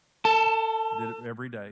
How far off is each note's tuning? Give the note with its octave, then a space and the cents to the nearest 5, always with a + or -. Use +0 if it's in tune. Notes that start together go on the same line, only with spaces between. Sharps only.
A4 +35 A5 +0